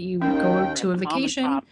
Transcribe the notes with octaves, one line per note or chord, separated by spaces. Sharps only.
D#2 D#3 C#4 G5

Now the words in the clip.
You go to a vacation.